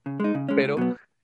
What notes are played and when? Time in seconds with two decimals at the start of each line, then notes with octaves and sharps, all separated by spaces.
0.06 C#3
0.20 G#3 D#4
0.35 C#3
0.49 G#3 C#4
0.62 C#2
0.77 B2 F#3 B3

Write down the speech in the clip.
pero